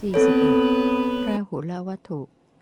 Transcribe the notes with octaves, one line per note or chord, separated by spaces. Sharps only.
B3 C4 A4 B4 C#5